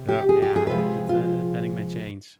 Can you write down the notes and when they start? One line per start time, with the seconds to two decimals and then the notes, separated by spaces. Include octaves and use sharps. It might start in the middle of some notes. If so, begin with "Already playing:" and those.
Already playing: C3
0.09 G4
0.29 G#4
0.42 G4
0.56 G#4
0.67 C3 F3 G#3 B4
0.78 G#4
1.09 F4